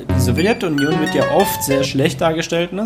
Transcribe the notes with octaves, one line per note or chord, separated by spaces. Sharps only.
F#2
D7
F#6
F#3
A#5
C#5
A5
C5